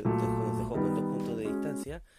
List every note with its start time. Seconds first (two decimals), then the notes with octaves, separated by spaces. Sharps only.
0.05 A#2 F#3 A3
0.74 D#3 G3 B3
1.45 G#3 C#4 F#4